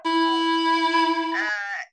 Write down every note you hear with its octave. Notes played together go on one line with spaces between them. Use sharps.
E4